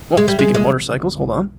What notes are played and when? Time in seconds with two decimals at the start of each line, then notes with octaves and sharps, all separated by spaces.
0.17 G#3
0.28 G3
0.39 G#3
0.54 G#3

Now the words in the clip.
Well, speaking of motorcycles, hold on.